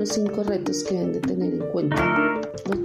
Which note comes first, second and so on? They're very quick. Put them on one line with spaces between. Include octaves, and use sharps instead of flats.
D#4 A3 D4 A#4 A4